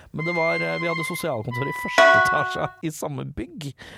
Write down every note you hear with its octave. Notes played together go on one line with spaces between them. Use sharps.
C6
B5
F#4 E5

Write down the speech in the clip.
men det var Vi hadde sosialkontor i første etasje i samme bygg,